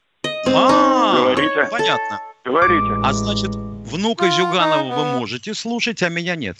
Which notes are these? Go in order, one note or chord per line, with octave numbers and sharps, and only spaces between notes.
D#5
C4
D#4
C#5
A4
A1 G#3 D6
F4
D#4
B3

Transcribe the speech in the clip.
что? А, Говорите. понятно. Говорите. А значит, внука Зюганова вы можете слушать, а меня нет.